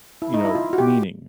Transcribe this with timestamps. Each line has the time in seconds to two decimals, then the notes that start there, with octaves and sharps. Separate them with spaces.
0.22 E4
0.34 D#4
0.45 E4
0.55 F4
0.73 F#4
0.78 G4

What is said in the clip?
you know meaning.